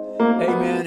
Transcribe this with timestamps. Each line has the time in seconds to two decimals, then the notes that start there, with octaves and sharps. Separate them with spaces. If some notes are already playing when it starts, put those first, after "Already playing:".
Already playing: G#3 C4 D#4
0.19 F#3 A3 A#3 C#4
0.48 B3